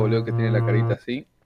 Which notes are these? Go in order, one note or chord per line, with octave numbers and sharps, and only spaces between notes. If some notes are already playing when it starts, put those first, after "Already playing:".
Already playing: A#2
A#2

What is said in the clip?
boludo, que tiene la carita así.